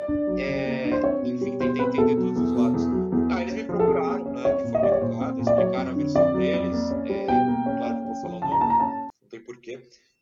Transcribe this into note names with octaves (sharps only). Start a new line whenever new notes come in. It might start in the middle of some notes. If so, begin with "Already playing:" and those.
Already playing: D5
D4
F#3
C#3
A#3
D4
C5
C4 C#5
B2
G3
B2 C5
C4 B4
B2 A4
F#3
E2
B2
E2
F#3
E2
A#3
C#4
F3
A4
C3 G#4
A#3
C#4
C4 C#5
A#2
D#5
G3 D5
C#5
A#2 C5
C4
A#2
D5
F#3 C#5
F2
D3
F2 D5
F#3
F2
A#3
C#4
G3
B2 G5
A#3
C#4
A#3
C#4
F3
C#3 A5
A#5
A#3 A5
A#5
C#4 A5